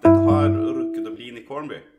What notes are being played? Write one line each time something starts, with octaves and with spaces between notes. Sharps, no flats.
G2 E4
G2